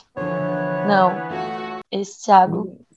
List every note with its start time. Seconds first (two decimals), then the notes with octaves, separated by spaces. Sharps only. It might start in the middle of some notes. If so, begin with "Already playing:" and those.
0.17 D3 E3 F3 B3 C#5
1.30 A3 F4 F#4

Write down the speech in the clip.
Não. Esse Thiago,